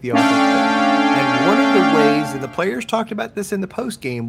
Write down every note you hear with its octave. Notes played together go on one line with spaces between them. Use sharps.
A3 C#4 D4 F5 G5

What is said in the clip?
the offense better. And one of the ways and the players talked about this in the post game,